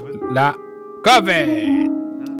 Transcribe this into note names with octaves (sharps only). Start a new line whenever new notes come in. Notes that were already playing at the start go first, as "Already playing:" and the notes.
Already playing: G#4
G4
E4
E4
D#4
C#4
D#4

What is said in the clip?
كوفيد؟ لا كوفيد ها.